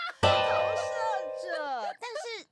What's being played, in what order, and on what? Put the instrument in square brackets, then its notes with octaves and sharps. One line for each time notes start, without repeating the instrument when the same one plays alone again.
[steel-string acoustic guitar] B4 C5 D5 D#5 G5 A5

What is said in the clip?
投射者， 但是。